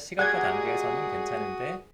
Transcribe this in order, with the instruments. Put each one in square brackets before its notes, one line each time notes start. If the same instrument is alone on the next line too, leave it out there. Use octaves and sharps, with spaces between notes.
[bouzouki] G3 G#3 A#3 [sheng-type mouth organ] F#4 D#6 [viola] G#4 [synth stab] F#5 G#6